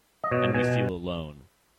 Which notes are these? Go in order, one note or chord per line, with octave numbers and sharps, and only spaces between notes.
D#5
B2 C#5
B2 G#5